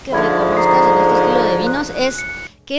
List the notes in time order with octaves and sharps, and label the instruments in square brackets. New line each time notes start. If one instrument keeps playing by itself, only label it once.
[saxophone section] G#2 D3 F3 [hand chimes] E5 B5 G#6
[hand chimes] A#5 D#6 C7
F#6
C#7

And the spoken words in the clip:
que reconozcas en este estilo de vinos? Es que